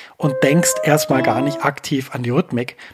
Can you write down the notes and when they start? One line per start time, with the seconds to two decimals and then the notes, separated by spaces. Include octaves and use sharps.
0.22 C5
0.73 D#5
1.10 C#4 E4